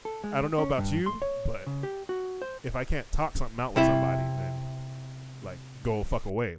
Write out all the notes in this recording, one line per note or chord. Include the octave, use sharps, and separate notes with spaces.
A4
G#3
C#4
G2
C6
C#5
C#3
G4
F#4
C5
C3 E4 E5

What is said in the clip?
I don't know about you, but if I can't talk something out with somebody, then like go fuck away.